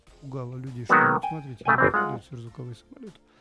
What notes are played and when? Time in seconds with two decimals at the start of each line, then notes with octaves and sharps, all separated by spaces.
0.89 D#3 F#3 G#3 A#3 B3 F#4
1.23 G5 G#5
1.65 C#3 A3 G5 G#5
1.78 G1 E3 C4
1.94 G#3 F4 F#5